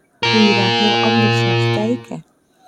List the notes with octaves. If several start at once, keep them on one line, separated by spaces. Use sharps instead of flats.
F4 A#4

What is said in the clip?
kun je daar heel anders naar kijken.